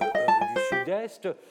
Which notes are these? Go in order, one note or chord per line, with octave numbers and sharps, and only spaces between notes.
G5
D#5
A5
G#5
C5
G4